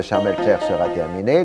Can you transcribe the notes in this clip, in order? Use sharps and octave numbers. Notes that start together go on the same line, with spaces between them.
D#4
F3
D#4
F3